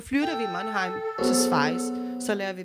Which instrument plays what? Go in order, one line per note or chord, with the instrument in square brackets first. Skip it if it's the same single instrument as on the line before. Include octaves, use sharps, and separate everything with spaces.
[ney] A4 [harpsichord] G5
[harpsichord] F#3 [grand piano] B3 G#4 C5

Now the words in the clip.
flytter vi Mannheim til Schweiz, så lærer vi